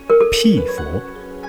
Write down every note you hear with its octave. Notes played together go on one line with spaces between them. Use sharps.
A#4
A4